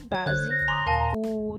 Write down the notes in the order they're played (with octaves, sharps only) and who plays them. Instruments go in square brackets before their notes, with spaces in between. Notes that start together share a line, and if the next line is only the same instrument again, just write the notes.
[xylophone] C#5 G#6
[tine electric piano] D3 [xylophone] C5 F#6
[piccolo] A#6
[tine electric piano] G#5 D6 D#6 [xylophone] A#5 C6
[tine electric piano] D#2 A#2 [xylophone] A#4 F5 G#5 [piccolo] A5
[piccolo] A#5